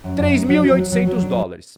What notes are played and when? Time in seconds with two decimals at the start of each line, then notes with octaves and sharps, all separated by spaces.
0.04 F#2
0.19 F#2
0.34 D#4
0.49 F#3
0.63 F#3
0.77 F#3
0.92 F#3
1.07 F#3
1.22 D4